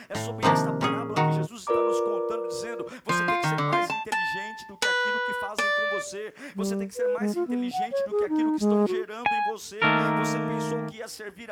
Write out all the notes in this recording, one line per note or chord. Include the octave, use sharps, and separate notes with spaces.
A2
C3 D#3 F3 A#3 D4
A#2 C#4 G#4
D#3 F#4
F4 A#4 B4 D5 A#5 D6
F3
F4
D#3
D3
F4
A5
A5
B4
D5
G3
B4
G#3
F4
B3
F#5
C#5
G#4
D#4
G#3
F#4
G#5
D#3 A3 A#3 A4 A#4